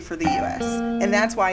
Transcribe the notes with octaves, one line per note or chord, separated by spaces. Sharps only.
F2 G5
A#3